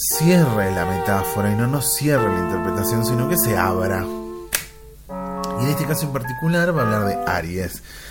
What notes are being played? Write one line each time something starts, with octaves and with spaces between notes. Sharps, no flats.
G4 A#4
A3 F4 A4
C#3 F#3
C#6
A5 G#6
B2 F3 D6 D#6 G#6
B3 G4 F5